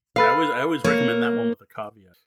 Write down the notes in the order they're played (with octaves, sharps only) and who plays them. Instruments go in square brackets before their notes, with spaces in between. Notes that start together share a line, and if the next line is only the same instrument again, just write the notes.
[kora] A4 B4 F5
[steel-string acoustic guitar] A#3 [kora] C#5